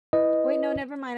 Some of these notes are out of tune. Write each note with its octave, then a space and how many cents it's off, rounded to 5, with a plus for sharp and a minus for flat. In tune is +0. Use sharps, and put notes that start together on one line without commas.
E4 +0 B4 +0 D#5 -5